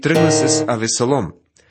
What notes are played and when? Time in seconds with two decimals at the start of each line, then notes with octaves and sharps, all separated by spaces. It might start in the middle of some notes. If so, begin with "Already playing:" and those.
0.14 A2 D3 D#4 A#4